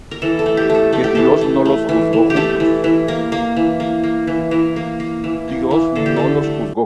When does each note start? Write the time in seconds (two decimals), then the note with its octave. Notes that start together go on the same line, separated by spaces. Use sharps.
0.11 A#4
0.22 E3 A4
0.39 A4
0.46 A3
0.57 G4
0.70 A3 A4
0.93 A3 A4
1.04 G4
1.15 E3 A4
1.41 A3
1.65 A3
1.89 E3
2.13 E3
2.30 G4
2.36 A3 A4
2.60 E3
2.84 E3
3.08 A#3 A#4
3.32 A#3
3.56 E3
3.80 A#3
4.04 A#3
4.27 E3
4.51 E3 A#4
4.76 A#3
5.00 A#3
5.24 E3
5.48 A#3
5.71 E3
5.96 D3 A4
6.06 G4
6.16 D3 A4
6.44 A3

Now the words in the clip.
que Dios no los juzgó juntos. Dios no los juzgó